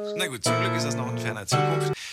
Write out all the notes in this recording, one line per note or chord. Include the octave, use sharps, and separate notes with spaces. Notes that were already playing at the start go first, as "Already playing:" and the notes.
Already playing: G#3
A#2 F3 A3 E4
D3 G3 F#4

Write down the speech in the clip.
Na gut, zum Glück ist das noch in ferner Zukunft.